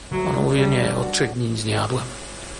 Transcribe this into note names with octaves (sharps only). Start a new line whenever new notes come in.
D2 F#3
D4
G3 D4
D4
F#4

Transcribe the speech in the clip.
On mówi, nie, od trzech dni nic nie jadłem.